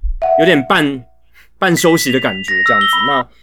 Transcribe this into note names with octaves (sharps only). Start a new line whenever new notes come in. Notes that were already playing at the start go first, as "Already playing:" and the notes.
E5 F#5
B6
F7
A#6
E6
G7
B5